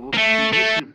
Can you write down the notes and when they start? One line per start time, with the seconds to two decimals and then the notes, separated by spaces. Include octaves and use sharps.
0.14 A#3
0.18 A3
0.53 A3